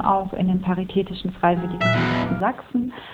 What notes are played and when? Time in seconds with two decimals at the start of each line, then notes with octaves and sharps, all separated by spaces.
1.56 F#3 G#4
1.82 A#2 E5 E6 F#6
1.95 E2 B2
2.26 D5 F5